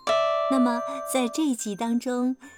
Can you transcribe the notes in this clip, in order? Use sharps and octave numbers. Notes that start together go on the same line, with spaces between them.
D5 E5